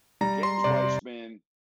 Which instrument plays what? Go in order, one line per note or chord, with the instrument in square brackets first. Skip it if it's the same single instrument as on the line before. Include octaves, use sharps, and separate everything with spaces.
[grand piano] G3 [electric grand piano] A#5
[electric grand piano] C6
[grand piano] C3 [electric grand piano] D5